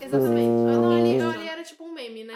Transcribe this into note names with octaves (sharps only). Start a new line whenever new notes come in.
C#3
C3
A#2
C3
A#2